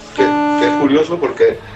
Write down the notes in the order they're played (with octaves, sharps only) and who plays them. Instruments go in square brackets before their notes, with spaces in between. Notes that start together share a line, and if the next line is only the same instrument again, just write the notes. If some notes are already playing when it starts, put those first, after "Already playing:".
[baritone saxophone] D4